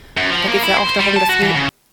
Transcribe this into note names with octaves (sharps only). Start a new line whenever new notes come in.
F#2
F3
A#3
E4
C5
G3
A5
F#4
E3
C#3